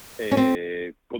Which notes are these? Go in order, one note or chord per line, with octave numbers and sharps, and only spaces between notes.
C#4
C4